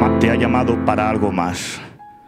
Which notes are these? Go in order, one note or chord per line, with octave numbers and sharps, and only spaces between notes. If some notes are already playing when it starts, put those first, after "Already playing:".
Already playing: F2 C3 E3 A3 C4 E4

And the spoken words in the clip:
te ha llamado para algo más.